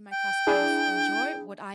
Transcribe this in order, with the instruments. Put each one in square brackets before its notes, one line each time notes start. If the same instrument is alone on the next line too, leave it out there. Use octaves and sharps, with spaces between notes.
[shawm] G5
[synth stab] D4 E4 G#4